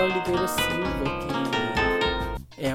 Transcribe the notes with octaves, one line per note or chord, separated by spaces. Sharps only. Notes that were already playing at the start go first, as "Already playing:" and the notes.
Already playing: A#3 D#4 C5
F#3
A#3 D#4
F3 B4
A#3 C#4
F3
A#3 C#4
A2 A#4
F3 G#3 C4 A4
A2 A#4